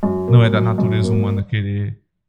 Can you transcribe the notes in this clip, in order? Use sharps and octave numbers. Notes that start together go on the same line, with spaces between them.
F#2
A#3
F#3
F#2
A#3